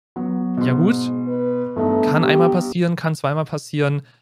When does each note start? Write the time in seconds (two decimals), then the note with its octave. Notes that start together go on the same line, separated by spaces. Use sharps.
0.16 F#3 B3
0.57 G#2 B2 C6
1.28 B4
1.76 G2 A3 B3 D#4
2.22 G4